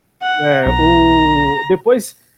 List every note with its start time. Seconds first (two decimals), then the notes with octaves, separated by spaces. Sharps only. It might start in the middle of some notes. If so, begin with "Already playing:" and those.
0.22 F#5
0.66 B1 A#5